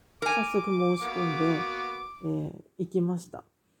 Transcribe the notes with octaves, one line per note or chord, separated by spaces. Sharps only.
A#4 G#5 D6
A#3 B3 F#4